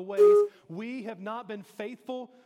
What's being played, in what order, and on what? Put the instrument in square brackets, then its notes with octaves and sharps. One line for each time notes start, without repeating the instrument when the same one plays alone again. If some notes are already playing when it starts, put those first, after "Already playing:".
[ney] G#4